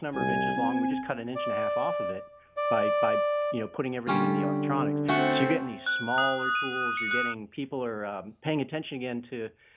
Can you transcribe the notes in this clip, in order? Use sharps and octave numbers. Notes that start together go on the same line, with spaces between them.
C2 G#5
C4
D5
D5
D3 G3 C#4 F4
A3 C4 C#4 F#4
F#6
D#6
D#7
C#7
F#6